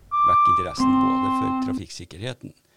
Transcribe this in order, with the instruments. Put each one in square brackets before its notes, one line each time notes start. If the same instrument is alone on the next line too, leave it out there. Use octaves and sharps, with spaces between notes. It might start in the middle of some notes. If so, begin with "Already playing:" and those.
[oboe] D6
[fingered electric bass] C4 [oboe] C6